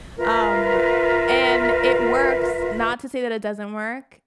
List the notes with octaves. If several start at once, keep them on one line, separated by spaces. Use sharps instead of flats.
F4 A#4 B4 E5